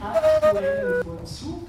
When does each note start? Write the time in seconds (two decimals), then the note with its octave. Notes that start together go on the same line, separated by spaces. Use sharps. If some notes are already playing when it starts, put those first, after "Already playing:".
0.14 E5
0.22 D#5
0.42 D#5
0.55 D#5
0.62 C#5
0.83 B4